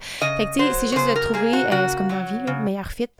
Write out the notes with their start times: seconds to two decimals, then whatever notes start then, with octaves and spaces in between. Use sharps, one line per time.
0.21 C#3 D#5
0.59 F#3 C5
0.92 C#5
0.96 C#3 C5
1.16 A#4
1.34 A#3 G#4
1.53 F#4
1.71 C#3 F#4
2.10 F#3
2.47 C#3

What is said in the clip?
Fait que, tu sais, c'est juste de trouver, euh, c'est comme dans la vie, là, meilleur fit.